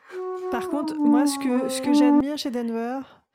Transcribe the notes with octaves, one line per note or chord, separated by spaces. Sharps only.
F#4
F#4
E4
D#4
D4
C#4
B3
C4
D4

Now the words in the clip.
Par contre, moi, ce que, ce que j'admire chez Denver,